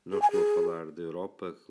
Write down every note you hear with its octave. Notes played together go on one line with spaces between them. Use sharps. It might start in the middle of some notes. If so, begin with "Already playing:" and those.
G#4
G#5
G#4